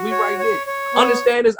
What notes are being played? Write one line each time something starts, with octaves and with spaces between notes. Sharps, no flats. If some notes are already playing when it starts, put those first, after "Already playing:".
Already playing: F#4
C#5
C#5
C#5
B3